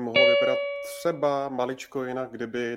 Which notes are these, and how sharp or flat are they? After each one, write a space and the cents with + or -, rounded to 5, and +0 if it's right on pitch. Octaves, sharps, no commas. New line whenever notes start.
C#5 +40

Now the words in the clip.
mohlo vypadat třeba maličko jinak, kdyby